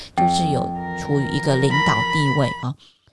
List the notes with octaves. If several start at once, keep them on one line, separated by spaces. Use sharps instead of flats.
F2 G5
E3 F3 A#4
B5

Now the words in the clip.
就是有。处于一个领导地位啊，